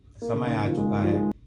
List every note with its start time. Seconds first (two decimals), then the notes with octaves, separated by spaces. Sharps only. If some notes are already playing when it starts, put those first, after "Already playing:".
0.22 A#3
0.33 C#3
0.47 D#3
0.58 D#3
0.68 F3
0.77 G#3
0.86 A#3
0.98 D#3
1.04 F3
1.13 G#3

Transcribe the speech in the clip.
समय आ चुका है